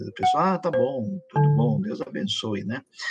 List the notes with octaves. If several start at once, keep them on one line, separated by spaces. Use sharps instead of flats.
F#5
C5
D3